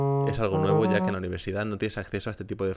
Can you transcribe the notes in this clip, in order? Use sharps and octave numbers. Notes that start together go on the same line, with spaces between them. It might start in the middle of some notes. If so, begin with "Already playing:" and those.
Already playing: C#3
D#3
D#3
F#3
F#3